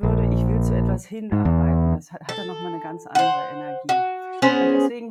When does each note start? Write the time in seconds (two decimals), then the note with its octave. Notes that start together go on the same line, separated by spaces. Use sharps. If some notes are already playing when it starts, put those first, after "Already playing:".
0.03 A#1
1.32 G#2
1.45 E2
2.29 A4
3.15 C5 F#5
3.89 F#4
4.42 B3 C#4 G#4 C5